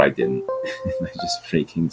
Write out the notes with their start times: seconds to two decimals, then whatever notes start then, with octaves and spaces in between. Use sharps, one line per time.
0.22 G4
0.49 C5
1.19 F5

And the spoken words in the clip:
I didn't. I just freaking